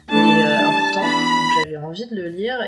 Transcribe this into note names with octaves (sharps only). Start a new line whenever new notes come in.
E3 A3 D4 A5
G3 D4
E3 B3 D4 B5